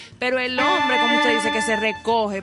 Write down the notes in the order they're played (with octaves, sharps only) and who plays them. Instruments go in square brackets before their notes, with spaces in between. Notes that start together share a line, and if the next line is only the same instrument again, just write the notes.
[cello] D4 [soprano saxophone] A5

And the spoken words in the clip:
Pero el hombre, como usted dice, que se recoge.